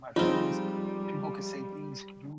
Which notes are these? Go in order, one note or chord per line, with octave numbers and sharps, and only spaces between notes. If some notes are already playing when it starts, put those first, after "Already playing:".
F3 G3 G#3 C4 D#4 F4